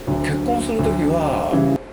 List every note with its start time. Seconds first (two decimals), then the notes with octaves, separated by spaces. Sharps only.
0.07 D2 D3 F#3
0.79 D2 D3 F#3
1.51 C#3 E3 G3 C#4